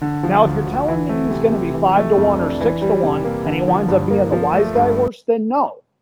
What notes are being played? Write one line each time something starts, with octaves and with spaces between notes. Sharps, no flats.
D3
F3
D2
D2
E3
A3
C3
C3
E3
A3
F2
D4
E3
G3
C3
A#3
D3
F3
G2
A#3
F3
A3
G2